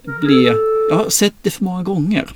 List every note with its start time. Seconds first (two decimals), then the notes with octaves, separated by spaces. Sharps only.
0.07 A#4
0.18 A#4
0.25 G#4
0.29 A4
0.40 A4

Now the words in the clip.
blir jag har sett det för många gånger.